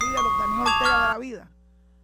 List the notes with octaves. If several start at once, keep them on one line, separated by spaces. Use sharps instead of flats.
D#6 C7
C#6
A5 D6 D#6 G#6 F7
C#6 D6 F6 G#6